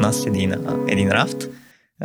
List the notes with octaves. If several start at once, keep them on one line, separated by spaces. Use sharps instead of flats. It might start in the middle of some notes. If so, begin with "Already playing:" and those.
Already playing: C#3 G#3 B3
C#3 G#3 B3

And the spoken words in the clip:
нас, един, един рафт.